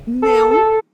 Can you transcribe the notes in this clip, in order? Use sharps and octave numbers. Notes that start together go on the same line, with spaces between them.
A4
A4